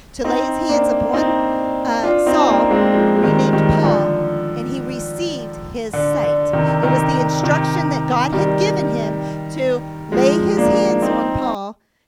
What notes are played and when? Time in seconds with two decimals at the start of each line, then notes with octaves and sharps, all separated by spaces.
0.24 C4 D#4
0.69 A#3 D4
1.14 C4 D#4
2.03 D4 F4
2.26 C4 D#4
2.49 A#3 D4
2.71 G#3 C4
2.94 F3 G#3
3.16 G#3
3.24 D#3 G3
3.53 D#3 G3
3.83 D3 F3
5.93 D3
6.23 D3
6.53 C3 D#3
6.83 C3 D#3
7.43 C3 D#3
8.32 D#3 G3
10.12 F3 G#3
10.57 A#3 D4
11.02 C4 D#4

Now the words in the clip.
to lay his hands upon uh, Saul, renamed Paul, and he received his sight. It was the instruction that God had given him to lay his hands on Paul